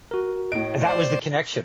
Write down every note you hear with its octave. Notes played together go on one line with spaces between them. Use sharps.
F#4 A#4
A2 D#5 D7
C5 D5